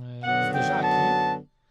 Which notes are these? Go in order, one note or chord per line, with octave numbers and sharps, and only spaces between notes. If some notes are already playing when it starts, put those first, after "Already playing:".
F#2 D3 F#3 B3 F#5
G5
A5